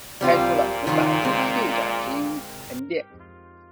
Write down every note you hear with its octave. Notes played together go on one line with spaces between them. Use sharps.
A#2 G3 C4 F4
D#3 F3 F4
G#3 C4